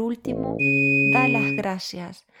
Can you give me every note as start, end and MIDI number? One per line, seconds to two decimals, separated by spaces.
0.24 0.57 33
0.60 1.59 49
0.60 1.55 99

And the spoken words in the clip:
último, Da las gracias